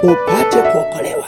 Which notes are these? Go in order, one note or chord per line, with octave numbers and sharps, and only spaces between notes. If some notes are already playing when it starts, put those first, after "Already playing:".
Already playing: D5
B4
A4
A4
F#4
E5